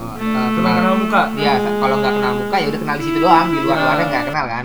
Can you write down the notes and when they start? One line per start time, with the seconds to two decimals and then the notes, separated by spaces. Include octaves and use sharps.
0.17 A3
1.37 G#3
2.57 A3
2.98 E4
3.77 D4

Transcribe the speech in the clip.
eh, Cuma kenal muka. Iya, sa- kalau nggak kenal muka ya udah kenal di situ doang, di luar Ya. luarnya nggak kenal kan.